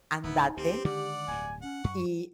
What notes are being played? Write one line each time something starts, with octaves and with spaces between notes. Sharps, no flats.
D1 B3 D#4 E4
D2 D#3 C4 G4
D3 D#3 G#3 D5 F#5
D1 G2 G#5
C#4 F#5
F#2 C#6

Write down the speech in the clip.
andate. Y